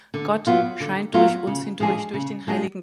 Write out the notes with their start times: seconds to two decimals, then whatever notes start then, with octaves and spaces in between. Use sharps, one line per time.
0.14 D3
0.47 F#3 B3 F4
0.80 D3
1.14 F#3 B3 F4
1.47 C#3
1.80 F3 G#3 D4 G#4
2.14 C#3
2.47 F3 G#3 D4 G#4